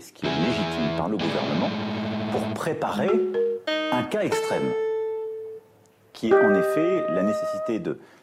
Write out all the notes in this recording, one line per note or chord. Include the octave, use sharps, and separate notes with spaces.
E2 E4 G#4
A2 G#3 A3 G#4 D5
G#3
F#4
A#4
D#4
A4
G4 D#5